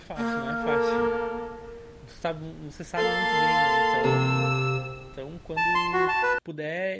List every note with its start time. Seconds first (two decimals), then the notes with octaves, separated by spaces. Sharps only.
0.17 A#3
0.60 A4 A#4
2.97 A#3 A4 F5 A5 C6
4.04 C3 E6
5.57 A5
5.75 C6
5.93 F#4
6.08 A5
6.23 B4